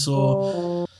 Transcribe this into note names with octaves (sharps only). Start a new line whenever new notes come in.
G3
F3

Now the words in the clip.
Zo.